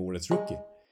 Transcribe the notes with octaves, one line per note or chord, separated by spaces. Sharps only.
G#3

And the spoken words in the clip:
årets rookie.